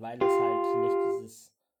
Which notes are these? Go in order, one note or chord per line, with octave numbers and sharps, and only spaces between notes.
F4 G4